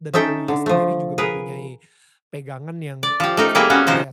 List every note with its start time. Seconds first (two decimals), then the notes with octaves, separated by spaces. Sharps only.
0.14 C#4 D#4 A4 E5 G5
0.48 D3
0.66 F3 A3
1.18 G#4 A#4 B4
3.03 D5
3.20 F3 G4
3.37 A3 D#4 A#4
3.55 G3 A#3 C4 E4 G#4 A#4
3.70 A#3 B3 C#4 F#4
3.87 C3 F3 D#4 C5